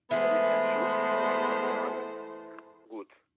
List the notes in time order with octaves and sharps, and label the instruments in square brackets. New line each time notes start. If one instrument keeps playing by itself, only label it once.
[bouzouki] E3 [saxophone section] G#3 B3 [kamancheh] A3 C5